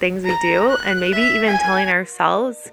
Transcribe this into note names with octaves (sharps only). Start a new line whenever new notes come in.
A#5
F#6
E5
G#5